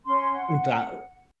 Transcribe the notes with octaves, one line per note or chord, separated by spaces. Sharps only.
C#4 C6
F#5